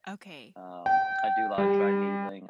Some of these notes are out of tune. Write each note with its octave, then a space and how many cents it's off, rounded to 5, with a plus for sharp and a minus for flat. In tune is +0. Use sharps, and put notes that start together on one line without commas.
G5 -25
G3 +25